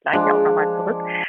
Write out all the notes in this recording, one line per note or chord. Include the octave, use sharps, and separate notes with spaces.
F3 G#3 D4